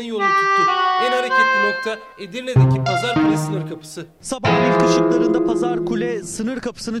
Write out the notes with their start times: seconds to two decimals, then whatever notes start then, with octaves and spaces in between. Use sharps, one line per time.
0.19 G4
0.67 F#4
1.30 C5
2.56 C3
2.86 F5
3.16 D#3
4.45 E3 F3 G#3